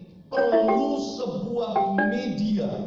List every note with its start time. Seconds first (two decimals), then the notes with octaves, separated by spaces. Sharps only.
0.37 C#4 C#5
0.52 E4 E5
0.68 G4 G5
1.76 G4 G5
1.98 D4 D5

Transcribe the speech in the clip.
perlu sebuah media